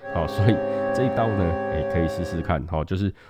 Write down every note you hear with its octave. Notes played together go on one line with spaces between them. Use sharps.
G#2 C#3 C4 G4 C#5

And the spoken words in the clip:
好，所以这一道呢，也，可以试试看，好，就是。